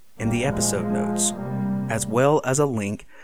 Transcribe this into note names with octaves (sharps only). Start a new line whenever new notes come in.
A#1 A#2 G3 A#3
F3 G#3
F3 G#3
C2 C3 G3 A#3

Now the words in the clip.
in the episode notes, as well as a link